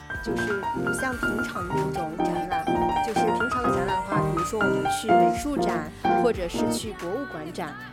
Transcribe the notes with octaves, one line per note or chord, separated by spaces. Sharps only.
G6
A#2 F3 A#3
G6
F6
A#5
C3 F3 A#3
F6
G6
A#2 A#3 D#4 F6
F6
D#6
C3 D#3 G3 A#5
G5
F3 D#4 G5
G5
G5
A#2 F3 D#4 G5
A#5
G5
A#5
G5
F3 A#3 F4 G5
A#5
F6
D#6
C3 G3 C4 F4 D#6
A#5
D#3 G3 D#4 C6
D#6
C3 G3 D#4 F6
G5
F3 A#3 F4 F5
F3 A#3 F4
F3 A#3 F4 G5
A#2 A#3 D#4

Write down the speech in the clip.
就是不像平常的那种展览，就是平常的展览的话，比如说我们去美术展，或者是去博物馆展，